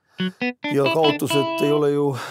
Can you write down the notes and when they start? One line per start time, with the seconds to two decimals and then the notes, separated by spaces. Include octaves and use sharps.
0.20 F#3
0.42 B3
0.64 D4
0.86 E4
1.04 E4
1.09 D4
1.30 E4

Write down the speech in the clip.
ja kaotused ei ole ju